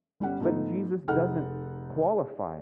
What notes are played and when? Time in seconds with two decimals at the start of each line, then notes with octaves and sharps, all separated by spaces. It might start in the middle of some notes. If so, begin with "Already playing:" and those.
0.20 G1 G3 C#4 F#5
0.40 G#2 F3 A3 B3 D#4
1.08 F1 D#4 G#4 A4 F#5 F6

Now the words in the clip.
But Jesus doesn't qualify